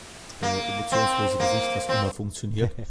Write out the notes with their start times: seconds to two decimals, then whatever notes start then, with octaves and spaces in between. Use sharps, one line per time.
0.43 A#3
0.92 C4
1.40 A#3
1.89 C4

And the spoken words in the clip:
äh, emotionslose Gesicht, was immer funktioniert